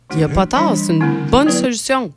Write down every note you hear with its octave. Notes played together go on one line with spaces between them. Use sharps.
E3 A3 D4 F#4
E3 G3 D4
D3 A3 C4 E4
F#3 B3 E4 B4 D5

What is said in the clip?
Il n'y a pas tort. C'est une bonne solution.